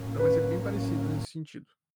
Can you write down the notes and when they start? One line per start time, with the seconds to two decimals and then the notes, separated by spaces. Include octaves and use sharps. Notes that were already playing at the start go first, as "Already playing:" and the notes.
Already playing: A2 F#3 A#3 C#4
0.19 B4